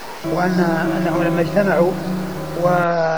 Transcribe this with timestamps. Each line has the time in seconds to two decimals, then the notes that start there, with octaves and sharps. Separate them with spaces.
0.23 D#2 C#4 E4
0.54 F#3 D#4 F#4
0.84 D#2 C#4 E4
1.14 D#2 C#4 E4
1.44 D#2
1.74 F#3
2.04 F#3
2.35 D#2
2.64 D#3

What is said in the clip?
وان أنهم لما اجتمعوا